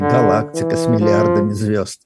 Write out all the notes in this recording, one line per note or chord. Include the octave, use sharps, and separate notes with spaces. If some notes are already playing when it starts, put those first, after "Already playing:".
Already playing: D3
E3
F3